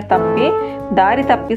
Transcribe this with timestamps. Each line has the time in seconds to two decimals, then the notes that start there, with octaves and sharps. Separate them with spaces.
0.11 F2 E3 A3 A4
0.61 C#4
1.09 A1 A2 F3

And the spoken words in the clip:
తప్పి దారి తప్పి